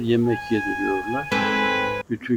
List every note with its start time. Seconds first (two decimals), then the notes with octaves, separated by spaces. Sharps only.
0.23 G#5
1.32 G#2 C4 A4 B4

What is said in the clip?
yemek yediriyorlar. Bütün